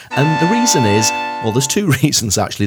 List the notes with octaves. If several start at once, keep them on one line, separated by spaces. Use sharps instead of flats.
B3 D4 F4 A5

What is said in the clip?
And the reason is well, there's two reasons actually.